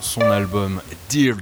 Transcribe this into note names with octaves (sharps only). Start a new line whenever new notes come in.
D5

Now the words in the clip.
son album Dear